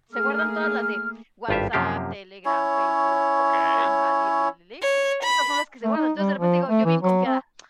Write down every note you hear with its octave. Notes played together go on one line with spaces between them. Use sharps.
A3 A#3 G#4 F6
G#1 G2 F4 G4 E5
F#2 C3 F3 A#3 G4 F5
C#4 E4 C#5
C#5
B5
A3
D#4
G3
F3
A3
E3
F#3
C4